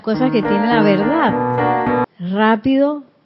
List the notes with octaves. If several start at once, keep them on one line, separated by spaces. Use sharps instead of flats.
D#3
A#3 D4
D#3
A#3 D4
B2
A#3 D4 F#4
B2